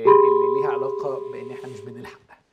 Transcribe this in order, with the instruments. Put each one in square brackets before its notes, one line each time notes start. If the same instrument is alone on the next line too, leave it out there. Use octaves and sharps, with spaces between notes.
[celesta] G4 G#4 B5 C6